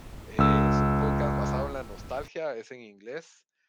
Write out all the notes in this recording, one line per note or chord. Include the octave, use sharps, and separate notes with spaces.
C#2 E6